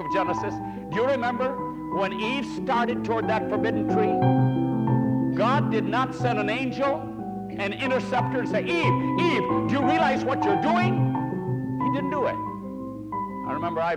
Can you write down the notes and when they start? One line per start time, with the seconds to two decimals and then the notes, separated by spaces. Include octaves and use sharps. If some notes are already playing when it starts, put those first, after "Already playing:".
Already playing: B5
0.09 D#4
0.26 A2 G5
0.38 A5
0.43 D#4
0.49 G5
0.59 G3
0.76 B3
0.92 A2 B5
1.08 D#4
1.25 G3
1.42 B3
1.58 D#3 B5
1.74 D#4
1.91 F#3 B5
2.07 A3
2.23 D#3 A5
2.41 D#4
2.57 F#3
2.74 A3
2.90 A2
3.07 D#4
3.23 F#3 G5
3.40 C4
3.56 A2
3.73 D#4
3.89 F#3 F#5
4.05 C4 F#5
4.22 C3 G5
4.38 C3
4.55 E3
4.72 A3
4.87 C3 A5
5.04 C3
5.21 E3
5.38 A3
5.54 C3
5.70 D#4
5.86 E3
6.03 B3
6.20 C3 F#5
6.36 D#4
6.52 E3
6.70 B3
6.85 A2 G5
7.03 A2
7.19 G3 F#5
7.35 B3
7.52 A2
7.68 A2
7.85 G3 B5
8.02 B3
8.18 C3 A5
8.33 D#4
8.50 F#3
8.67 B3
8.83 C3 B5
9.01 D#4
9.16 F#3
9.32 B3
9.49 A2 C6
9.66 D#4
9.82 E3 F#5
9.98 A3
10.16 A2
10.32 D#4
10.42 A5
10.48 E3 G5
10.65 A3
10.82 C3
10.98 C3
11.15 D#3 A5
11.31 F#3
11.47 C3
11.64 C3
11.80 D#3 B5
11.97 F#3
12.13 A2
12.30 D#4
12.46 G3 C6
12.63 C4
12.79 A2
12.95 D#4
13.12 G3 B5
13.29 C4
13.45 A2
13.61 A2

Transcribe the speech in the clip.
of Genesis, do you remember when Eve started toward that forbidden tree? God did not send an angel, an interceptor, and say, Eve, Eve, do you realize what you're doing? He didn't do it. I remember I